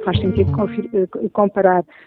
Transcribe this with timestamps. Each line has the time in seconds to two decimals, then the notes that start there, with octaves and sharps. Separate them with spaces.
0.14 G2
0.25 A#3
0.36 F#2
0.47 C#3
0.58 A#3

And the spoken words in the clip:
faz sentido comparar